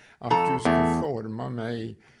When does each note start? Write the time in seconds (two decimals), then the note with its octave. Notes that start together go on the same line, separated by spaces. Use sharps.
0.30 F2 A4 A#5
0.65 E2 A3